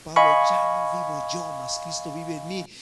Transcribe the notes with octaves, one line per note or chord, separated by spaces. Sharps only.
D#5 F5 G#5 B5 C#6